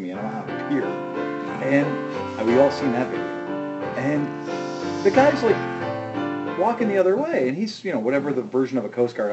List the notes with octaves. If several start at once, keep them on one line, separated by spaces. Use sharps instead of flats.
D2 C3 A3
C3 F3 D4 G4
D3 G3 C4 F4
D3 A3 F4 C5
D2 C3 G3
D3 A3 C4 G4 C5
G2 G3 C4
F2 D3 F3 D4 A4
C3 A3 F4 A4
F3 D4 A4
D3 G3 D4
F2 C3 A3 C4 G4
D3 F3 A3
D3 G3 C4 F4
G2 D3 F3
C2 C3 F3 A3 D4
C3 F3 A3
A2 A3 C4 A4 D5
D3 G3 D4 F4 D5
F3 A3 F4 C5
C3 F3 C4 G4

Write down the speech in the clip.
me and I'm on a pier. And we all seen that video. And the guy's like walking the other way and he's, you know, whatever the version of a Coast Guard